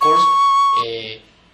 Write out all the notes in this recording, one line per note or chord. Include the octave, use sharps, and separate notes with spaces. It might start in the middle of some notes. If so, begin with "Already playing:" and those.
C#6